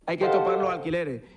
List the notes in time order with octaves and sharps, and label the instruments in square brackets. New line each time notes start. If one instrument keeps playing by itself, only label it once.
[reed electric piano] G4 A4 C5 D#5 F5 F#5